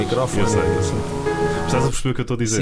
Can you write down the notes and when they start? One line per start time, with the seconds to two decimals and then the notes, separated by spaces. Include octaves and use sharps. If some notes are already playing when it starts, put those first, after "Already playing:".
Already playing: E3 F#4
0.08 F#2
0.22 E3
0.37 F#2 A#4
0.52 F#2 G#4
0.67 E3
0.82 C#3
0.96 E2
1.11 C#3
1.26 E3 G#4
1.41 E2
1.56 E2
1.70 A#2 A#4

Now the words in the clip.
microfone. Eu sei, eu sei. Estás a perceber o que eu estou a dizer?